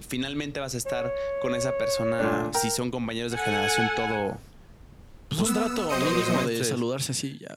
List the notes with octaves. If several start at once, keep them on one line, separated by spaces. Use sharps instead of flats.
C#5
A#2 A3 D4
A#4 G5 A#5
A4 F#5 G#5
B3 E6
F#3 C5 D#5 D#6 C#7